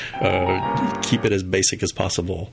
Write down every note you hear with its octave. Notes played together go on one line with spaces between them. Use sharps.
C#2 C3 G3 G5
G#5
A#5
G1 G2 G3 A#3 C#4 A#5